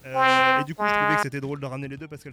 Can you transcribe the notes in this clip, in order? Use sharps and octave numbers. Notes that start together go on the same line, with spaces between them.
C4
G#3